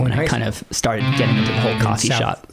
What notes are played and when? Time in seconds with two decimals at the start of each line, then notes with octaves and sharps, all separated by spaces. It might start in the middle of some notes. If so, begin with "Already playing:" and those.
1.00 C3
1.12 C#3
1.24 C3
1.36 A2